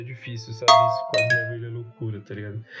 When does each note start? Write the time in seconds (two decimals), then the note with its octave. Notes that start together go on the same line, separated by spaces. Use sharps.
0.68 E5 F5 A#5 C#6 D#6
1.14 D#5 D#7
1.30 G#6